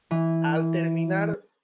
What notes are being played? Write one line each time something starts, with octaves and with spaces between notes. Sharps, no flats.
E3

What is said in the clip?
al terminar,